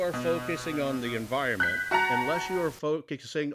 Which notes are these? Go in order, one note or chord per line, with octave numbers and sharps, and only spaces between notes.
B2
F#6 G6 B6
F#4 F#5 A5 A#5